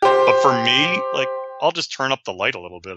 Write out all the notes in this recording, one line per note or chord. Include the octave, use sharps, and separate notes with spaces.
G4 C5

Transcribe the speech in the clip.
But for me, like, I'll just turn up the light a little bit.